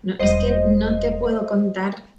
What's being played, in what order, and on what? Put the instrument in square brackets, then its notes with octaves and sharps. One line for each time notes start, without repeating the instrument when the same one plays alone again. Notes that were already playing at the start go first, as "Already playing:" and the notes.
[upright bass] E1 G3 [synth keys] C5 D#5